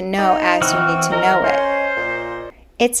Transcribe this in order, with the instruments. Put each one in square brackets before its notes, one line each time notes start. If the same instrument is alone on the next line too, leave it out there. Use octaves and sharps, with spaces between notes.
[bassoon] D#4
[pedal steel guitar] E3 F#4 F6 [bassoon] C4
[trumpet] A#4 [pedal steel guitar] D#5
[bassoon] C#4 [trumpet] C5
[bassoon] A#2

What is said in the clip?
know as you need to know it. It's